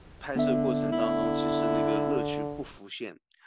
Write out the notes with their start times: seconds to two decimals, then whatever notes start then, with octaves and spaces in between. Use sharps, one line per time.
0.36 D3 B3 E5
0.92 D3 E4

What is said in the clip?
拍摄过程当中，其实那个乐趣不浮现。